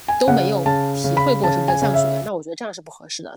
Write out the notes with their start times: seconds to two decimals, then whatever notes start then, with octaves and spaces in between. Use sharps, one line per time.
0.08 G#5
0.27 C#3 F#5
0.66 C#3 A5
1.04 C#3
1.17 B5
1.43 C#3 A5
1.68 G#5
1.82 C#3
1.94 E5